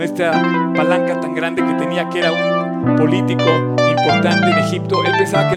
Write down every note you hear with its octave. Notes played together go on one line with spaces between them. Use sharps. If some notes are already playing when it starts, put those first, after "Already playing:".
Already playing: B2 G3 D4
F3 C4 E4 G5
C5
B4
C5
F3 C4 E4
D5
B2 B3 D4
D5
C5
D5
G5
A2 E3 G3 F5
G5
F5
E5
C6
G5
A5
D3 A3 D4 E5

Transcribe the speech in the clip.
esta palanca tan grande que tenía, que era un político importante en Egipto, él pensaba que